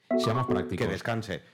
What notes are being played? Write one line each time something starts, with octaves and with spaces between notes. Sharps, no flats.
B3 F#4 A4 E5
D6
C#6
B3 F#4 A4